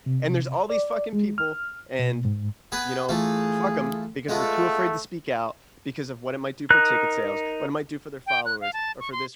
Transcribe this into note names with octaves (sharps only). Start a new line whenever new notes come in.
C3
D5
G#3
F6
B2
G#2
B3 G#4 B4
E3 A3 F4 G#4
G#3 A3 B3 F4
D#4 A#4 F#6
G5
F#6
F5
A5
C#6
C6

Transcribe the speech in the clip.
And there's all these fucking people, and, you know, fuck them because they're too afraid to speak out because of what it might do for ticket sales, what it might do for their followers, or for this